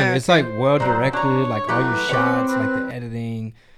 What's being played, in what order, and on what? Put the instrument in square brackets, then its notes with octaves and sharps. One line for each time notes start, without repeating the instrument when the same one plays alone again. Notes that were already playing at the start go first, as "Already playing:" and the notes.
[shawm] C5
[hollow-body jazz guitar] A#2 F#3
[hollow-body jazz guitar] D4 A#5 [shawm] C#5
[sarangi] E3 [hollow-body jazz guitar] F#3 A3 G4 [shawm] B4
[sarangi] C4 [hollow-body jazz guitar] G4 C#5 F#5
[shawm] B4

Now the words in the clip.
Yeah, It's like well directed. Like all your shots, like the editing.